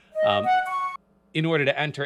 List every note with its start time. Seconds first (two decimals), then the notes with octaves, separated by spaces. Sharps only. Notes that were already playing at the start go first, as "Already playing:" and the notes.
0.14 D#5
0.44 F#5
0.66 C#6